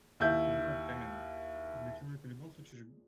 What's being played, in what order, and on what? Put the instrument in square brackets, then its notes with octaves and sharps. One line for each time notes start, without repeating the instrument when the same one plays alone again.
[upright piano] D#2 E4 G6